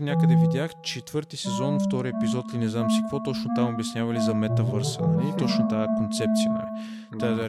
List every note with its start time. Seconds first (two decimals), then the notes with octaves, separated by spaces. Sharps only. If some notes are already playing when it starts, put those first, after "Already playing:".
0.08 E3
1.44 G3
2.11 A3
2.79 A3
3.47 A#3
4.14 A3
4.47 A#2
4.66 C3
4.82 D3
4.99 E3
5.15 G3
5.40 A#3
5.50 A3
5.84 A3
6.17 A3
7.18 A3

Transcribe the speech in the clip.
някъде видях, четвърти сезон, втори епизод ли не знам си какво, точно там обяснявали за метавърса, нали? Точно тази концепция, нали? Да. Та,